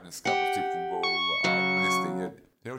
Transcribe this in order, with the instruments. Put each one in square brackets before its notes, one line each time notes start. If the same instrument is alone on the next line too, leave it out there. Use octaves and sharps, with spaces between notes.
[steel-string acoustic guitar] G4 F#5
[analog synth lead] C#6
[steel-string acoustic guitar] C#3 F#3